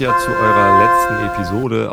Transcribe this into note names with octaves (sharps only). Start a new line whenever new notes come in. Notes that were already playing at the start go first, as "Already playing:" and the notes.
F4 C5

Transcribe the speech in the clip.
ja zu eurer letzten Episode